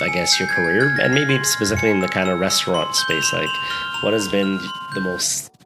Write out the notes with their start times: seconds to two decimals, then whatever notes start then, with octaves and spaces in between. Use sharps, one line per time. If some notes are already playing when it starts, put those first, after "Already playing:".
Already playing: E6 C#7
0.08 G#5
0.32 G6 C7
0.49 G#6
0.56 G#5
0.64 G#6
0.80 F6 G#6
0.96 A#6
1.04 F6
1.13 C7
1.29 C6
1.52 F6
1.77 G#5 C#7
2.01 E6
2.25 E6
2.50 E6
2.74 C6
2.96 G6 G7
3.10 F7
3.23 C6 E7
3.46 C6 F7
3.70 F6 G7
3.94 A#5 F7
4.20 A#5
4.43 F6
4.68 C6
4.92 G6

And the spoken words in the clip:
I guess, your career, and maybe specifically in the kind of restaurant space? Like, what has been the most,